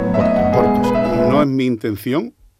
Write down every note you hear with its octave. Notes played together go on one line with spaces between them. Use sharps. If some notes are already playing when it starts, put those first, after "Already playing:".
Already playing: A2 F#3 B3 C#5
E5
D#5
F#5
B2 G#3 B3 G#4
B4
E5
E5
B2 G#3 B3